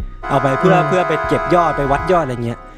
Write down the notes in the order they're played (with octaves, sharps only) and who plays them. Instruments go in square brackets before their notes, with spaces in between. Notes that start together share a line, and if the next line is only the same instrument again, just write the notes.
[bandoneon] E4 F4 G#4 E5 F#5